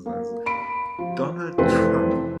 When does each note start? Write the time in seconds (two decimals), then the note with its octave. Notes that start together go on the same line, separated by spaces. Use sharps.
0.06 A#3
0.46 B5 D7
0.98 F3
1.58 F1 E3 C4 A4 B4 C6